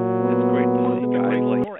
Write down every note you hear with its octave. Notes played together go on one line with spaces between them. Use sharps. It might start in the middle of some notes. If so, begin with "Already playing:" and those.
Already playing: A#2 F#3
B3
B2 G#3 B3